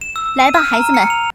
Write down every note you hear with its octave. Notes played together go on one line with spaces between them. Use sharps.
E7
E6
D#7
F6
A#5
C#7
F7